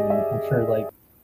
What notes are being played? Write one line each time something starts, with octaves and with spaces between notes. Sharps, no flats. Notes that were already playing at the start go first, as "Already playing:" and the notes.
Already playing: G4 G#4 D5 D#5
E5